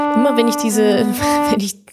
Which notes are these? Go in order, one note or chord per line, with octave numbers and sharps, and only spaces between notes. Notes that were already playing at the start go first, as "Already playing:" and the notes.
Already playing: D4
B3
D4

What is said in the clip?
Immer wenn ich diese, wenn ich